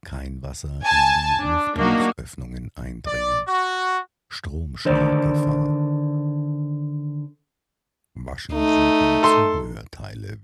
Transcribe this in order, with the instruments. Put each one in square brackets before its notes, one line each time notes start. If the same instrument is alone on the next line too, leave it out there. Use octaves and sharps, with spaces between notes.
[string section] G#5 A5
D4
F#3 A#3 D4 D#4 F#4
[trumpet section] D5
F#4
[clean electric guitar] D3 D#3 C5 D5
[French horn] A3 [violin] D#4
[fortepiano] A4 C6